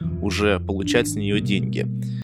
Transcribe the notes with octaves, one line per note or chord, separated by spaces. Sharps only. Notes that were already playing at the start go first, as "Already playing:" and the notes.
F2 E3
G#1 D4
B2 G3 A#3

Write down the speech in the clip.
уже получать с нее деньги.